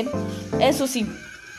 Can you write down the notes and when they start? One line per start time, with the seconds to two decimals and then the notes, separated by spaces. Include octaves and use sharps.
0.06 D5
0.13 G2 F3 A3 C5
0.53 F2 D3 A3 C4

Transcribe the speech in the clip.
¿eh? Eso sí,